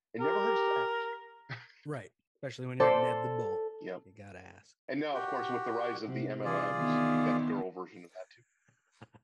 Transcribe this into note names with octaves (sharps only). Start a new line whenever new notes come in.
G4 A#4
A4 C5 D5
F#4 G4
C3
E3 F4 G#4 D5
D#3 E3 B3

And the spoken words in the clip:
it never hurts to ask. right. Especially when you're Ned the Bull. Yep. You got to ask. And now, of course, with the rise of the MLMs, you got the girl version of that too.